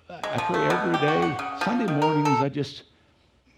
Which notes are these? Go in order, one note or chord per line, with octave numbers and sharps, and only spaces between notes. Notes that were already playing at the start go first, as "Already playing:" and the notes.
G#3
F3
A3
B2
G4
F#4
F#5
C#3
F3
D#3
A#4
A4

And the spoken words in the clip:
I pray every day. Sunday mornings, I just,